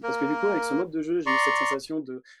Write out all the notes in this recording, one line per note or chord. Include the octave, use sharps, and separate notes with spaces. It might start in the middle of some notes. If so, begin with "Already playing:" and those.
A#3 A#4
D5 A#5 C6 C#6